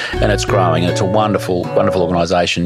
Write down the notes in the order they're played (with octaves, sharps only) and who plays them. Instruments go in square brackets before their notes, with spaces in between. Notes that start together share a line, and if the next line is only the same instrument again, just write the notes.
[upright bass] A1 B3 [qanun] F#4 G5
[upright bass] A#2 E4 [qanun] F#4 A4
[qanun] D4 C#5 C#6
[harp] D3 C#4 [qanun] B3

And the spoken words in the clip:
and it's growing, and it's a wonderful, wonderful organisation.